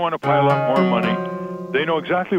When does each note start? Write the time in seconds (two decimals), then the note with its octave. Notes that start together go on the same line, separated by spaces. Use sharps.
0.23 C#3
0.50 D#3
0.76 F#3
1.03 F3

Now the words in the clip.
want to pile up more money. They know exactly